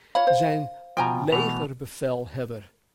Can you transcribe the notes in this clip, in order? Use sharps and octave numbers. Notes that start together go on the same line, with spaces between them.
F4 C#5 F5 B5
C5
B2 F3 G5 G#5 A#5
B2 E3 A3 F7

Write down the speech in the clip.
zijn legerbevelhebber